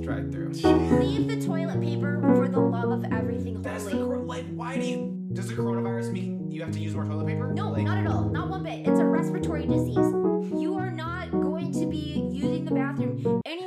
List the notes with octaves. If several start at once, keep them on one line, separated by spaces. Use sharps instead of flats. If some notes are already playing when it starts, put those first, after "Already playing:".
Already playing: E2
C#3
E3
E2 D#4 F#4
C#3 B3
C#3
F#3
A#2
F#3
C#4
F#3 B3
A#2 A#3 C#4
F#3 A#3
F#2 B3
F#2
F#2
F#2 B3
E3
E3
F#3 B3
F#3
A#2
A#2 A#3
A#2
F#3
D#3
G#2
G#2
D#3
G#2
G#2
E2
D#3
D#3
F#3 A#3 C#4
D#3
E2
B2 B3 D#4
F#3 D#4 F#4
F#4
F#3 E4 G#4
F#3 D#4 F#4
B2
E2
F#3 D#4 F#4
C#3
B3 D#4
E2
F#3 B3
C#3 B3
C#3 A#3 C#4
A#2 B3
F#3 A#3